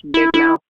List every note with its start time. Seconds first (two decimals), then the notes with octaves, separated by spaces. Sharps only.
0.14 E4
0.34 E4